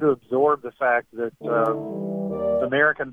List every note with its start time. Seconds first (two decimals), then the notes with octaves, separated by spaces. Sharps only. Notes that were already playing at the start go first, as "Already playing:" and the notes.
1.42 D3 D#3 A3 D#4 E4
1.89 E3 G3
2.30 D#2 D#4 A#4 D5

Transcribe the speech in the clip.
to absorb the fact that um, American